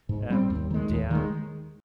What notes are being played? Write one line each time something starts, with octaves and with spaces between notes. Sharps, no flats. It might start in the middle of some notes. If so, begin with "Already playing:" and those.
G#2
G3 C4
D#2
D#3 G#3
D#2
D#3 G#3